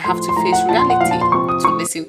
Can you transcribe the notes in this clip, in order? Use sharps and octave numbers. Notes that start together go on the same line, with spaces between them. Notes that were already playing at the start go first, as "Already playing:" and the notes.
A2 F3 C6
C6
A2 F3 A#5
F#5
A#2 F3 A5
C6
F#5
A#2 F3 F5
A5
C6
C3 F3 C#6
D#6
A2 F3 C#6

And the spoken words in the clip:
have to face reality to listen